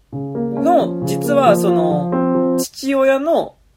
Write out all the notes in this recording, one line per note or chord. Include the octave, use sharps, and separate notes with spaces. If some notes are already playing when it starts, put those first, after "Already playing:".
C#3
A#3
C#4
F3
C#3
A#3
F3
F4
F3
C4
F3